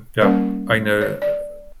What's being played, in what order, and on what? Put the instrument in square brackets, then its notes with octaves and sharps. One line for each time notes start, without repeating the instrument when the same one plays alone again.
[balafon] G3 A#3 C#4 A#4
C#5
D5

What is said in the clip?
ja, einer